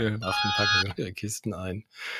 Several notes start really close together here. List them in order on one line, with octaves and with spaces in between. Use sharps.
F6 D#6 G#5 G#6 F#6